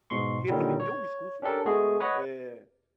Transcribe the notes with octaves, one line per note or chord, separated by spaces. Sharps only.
G#2 B2 C6 C#6
A#2 D3 D#3 F#3 G3
C#5
C#4 D4 G4 A4 A#4
G#3 A3 B3 F#4 G#4
B4 C#5 D#5 F#5